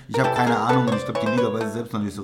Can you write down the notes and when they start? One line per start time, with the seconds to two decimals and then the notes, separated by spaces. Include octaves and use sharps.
0.14 A#4
0.24 E3 G4 A4
0.36 A4
0.47 G#4 A#4
0.69 G#3 A4 B4
0.73 B3
0.87 C#5
0.92 C5 D5
1.15 E3 C#5
1.26 C5
1.37 B4 C#5
1.61 A3